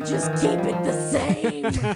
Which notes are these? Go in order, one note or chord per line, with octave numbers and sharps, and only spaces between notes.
D#3
E3
D#3
E3
F3
G3
F3
D#3